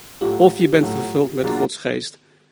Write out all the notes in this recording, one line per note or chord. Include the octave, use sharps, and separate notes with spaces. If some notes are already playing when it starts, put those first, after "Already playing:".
A2 F#3 A3 F4 G4
A2 F#3 A3
B2 F#3 A#3 D4 F4 F#4 G#4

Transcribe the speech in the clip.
Of je bent vervuld met Gods Geest,